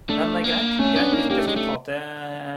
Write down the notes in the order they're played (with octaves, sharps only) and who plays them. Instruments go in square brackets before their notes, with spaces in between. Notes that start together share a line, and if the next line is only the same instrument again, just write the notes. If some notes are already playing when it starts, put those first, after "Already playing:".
[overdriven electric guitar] A3 [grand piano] D4
[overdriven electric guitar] A#3
[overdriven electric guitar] A3 [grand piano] C#4
[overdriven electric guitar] B3 [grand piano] D4
[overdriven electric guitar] A#3 [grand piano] D#4
[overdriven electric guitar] A#3 [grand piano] G4
[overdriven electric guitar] A3
G#3
A3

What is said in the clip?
Men eh, greit. greit. Det skal jeg ta til